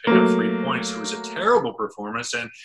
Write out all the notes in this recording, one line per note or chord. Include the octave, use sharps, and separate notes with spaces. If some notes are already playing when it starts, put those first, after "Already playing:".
F#3 A3 A#3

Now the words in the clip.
pick up three points. It was a terrible performance, and